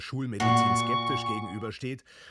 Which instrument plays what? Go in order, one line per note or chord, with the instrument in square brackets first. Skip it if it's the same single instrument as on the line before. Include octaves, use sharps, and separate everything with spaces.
[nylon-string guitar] A#2 [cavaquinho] F#4 [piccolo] C#6